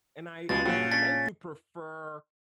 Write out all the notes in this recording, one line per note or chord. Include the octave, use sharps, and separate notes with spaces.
C#2 B2 G3 G#3 A6
G2 A#2 C#3 F3 F#3
C#4 D4 A6 B6